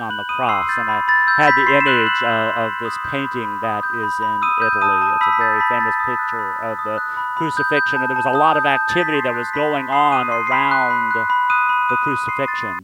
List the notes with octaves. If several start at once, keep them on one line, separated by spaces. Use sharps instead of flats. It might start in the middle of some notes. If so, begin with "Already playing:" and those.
Already playing: G6
B5 F#6 F#7
B5 D#6 D#7
C6 E6 C7
G6 A6
B5
B5 A6
E6 G6
B5 G6 B6
C6 C7
E7
C6 F#6 F#7
E6 F#6 F#7
G6
C6
C6
D#6
G6
B5
B5
D#6
G6
B5
B5
D#6 E6 D#7
G6
A5 D#6 D#7
A5
B5 E6 B6
B6
G6 A6
A5 B5 B6
A5 A6
D#6
F#6
B5
B5
D#6
F#6
B5
B5
D#6 G6
G6
A5
A5
D#6
G6
A5 G6
A6
A5
B6
C6 D#6 C7
F#6
B5 C6 B6
C6
C6 D#6 C7
D#6 F#6 D#7
C6 C7
C7
B5 C6 B6
F#6
B5
F#6
B5
D#6 F#6 D#7
B5
D#6 F#6 D#7
B5
C6 F#6 C7
C6 A6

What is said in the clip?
on the cross, and I had the image uh, of this painting that is in Italy. It's a very famous picture of the crucifixion, and there was a lot of activity that was going on around the crucifixion.